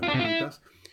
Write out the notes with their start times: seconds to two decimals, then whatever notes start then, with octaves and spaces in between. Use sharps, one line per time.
0.03 F4
0.08 D4
0.14 C3
0.19 F4
0.25 E4